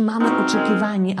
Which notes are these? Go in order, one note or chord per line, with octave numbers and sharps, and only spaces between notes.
A2 B3 C4 D#4 F#4 F6
D#3 G#3 C#4